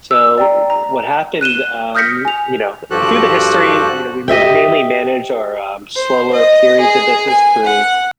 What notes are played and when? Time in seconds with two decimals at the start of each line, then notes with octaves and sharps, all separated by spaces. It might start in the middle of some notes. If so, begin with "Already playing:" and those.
0.11 E6
0.38 D5 G5 A#5
0.70 A#5
1.41 F#6 D#7 E7 G7
1.95 D#6 F6 G6 A#6 B6 C#7
2.25 G#5 F7
2.91 G2 F3 F#4 G4 A4 F#6
4.28 G4 D#5 E5 G5
5.96 C5
6.33 D#5
6.80 G#4
7.29 G#5
7.65 F#5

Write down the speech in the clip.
So what happened, um, you know, through the history, you know, we mainly manage our um, slower periods of business through